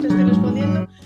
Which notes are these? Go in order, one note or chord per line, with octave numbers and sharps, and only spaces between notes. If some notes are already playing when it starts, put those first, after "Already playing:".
Already playing: D4
F#3
G#2
G#2
F#3